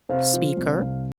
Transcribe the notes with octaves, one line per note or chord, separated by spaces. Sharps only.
C3 C5 F5
F3
C2
C2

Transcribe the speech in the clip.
speaker,